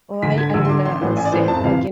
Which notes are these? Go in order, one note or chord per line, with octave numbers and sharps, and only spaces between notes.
D2 B6
D3 G#6
D2 E6
C6
D3 D6
A1 C6
A2 E3
A1 G#5
D5
A2 E3 C5
F1 A5
C3 E3 F5